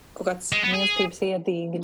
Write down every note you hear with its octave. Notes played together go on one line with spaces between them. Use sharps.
G#3
B3
G#4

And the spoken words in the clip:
Kaut kāds mīlestības iedīgi.